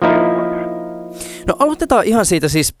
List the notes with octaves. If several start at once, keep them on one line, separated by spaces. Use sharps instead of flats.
F3 A#3 D#4 E4